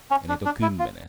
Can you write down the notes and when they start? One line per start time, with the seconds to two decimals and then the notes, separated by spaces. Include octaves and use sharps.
0.11 C#4
0.29 D4
0.45 D4
0.62 E4
0.79 F4